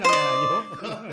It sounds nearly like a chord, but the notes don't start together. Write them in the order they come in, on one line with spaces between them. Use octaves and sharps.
C5 D#5 D5